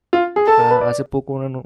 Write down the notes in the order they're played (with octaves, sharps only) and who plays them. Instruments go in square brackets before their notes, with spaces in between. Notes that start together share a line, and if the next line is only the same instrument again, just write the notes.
[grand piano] F4
G#4
[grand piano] A4 [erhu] A5
[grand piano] A#4
B4
D5